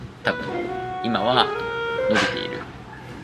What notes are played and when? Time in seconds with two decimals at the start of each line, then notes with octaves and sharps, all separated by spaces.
0.25 B4
0.49 F#4
0.54 F4
0.69 F#4
1.35 A4
1.40 G#4
1.55 A#4
1.98 C5
2.12 B4